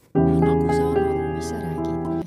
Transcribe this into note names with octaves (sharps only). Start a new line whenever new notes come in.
E2 C#3 E3 G4
G#4
G#4
G4
E4
E4